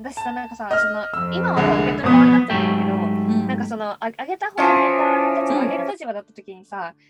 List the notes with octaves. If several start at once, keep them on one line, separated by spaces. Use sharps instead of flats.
A5
D#5 F6
F2 E6
C2 D3 G#3
G#1 B2 F3 B3 D#6
G#2 E3 F#3 A3 G4
E3 F3 C#4